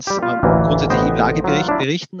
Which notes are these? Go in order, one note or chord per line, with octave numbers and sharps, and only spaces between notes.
G3 G4
F4
A1 D2 E3 A#3
A1 B3 C5 D#5 G5
F#3 F4
D4 E4